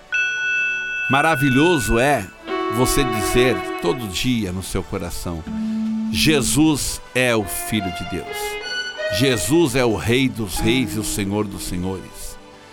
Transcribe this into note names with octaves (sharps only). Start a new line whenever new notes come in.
F#6 E7
E4 F#4
A3
F4
F5
G#4
F#6
D#5
E3 D#4 G#5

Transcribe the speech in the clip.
Maravilhoso é você dizer todo dia no seu coração: Jesus é o Filho de Deus. Jesus é o Rei dos Reis e o Senhor dos Senhores.